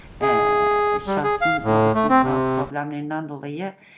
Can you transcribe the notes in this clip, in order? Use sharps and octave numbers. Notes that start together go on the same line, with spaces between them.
G#4
G3
G#4
F5
A2
A3
C4
C3